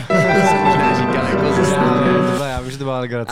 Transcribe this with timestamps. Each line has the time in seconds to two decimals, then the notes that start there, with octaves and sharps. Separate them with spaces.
0.10 G3 E5
0.28 G5
0.35 G3
0.47 A5
0.59 F#1
0.65 A5
0.83 B2 A5
1.08 F#1
1.32 G3
1.56 F#3
1.81 B2
2.06 F#3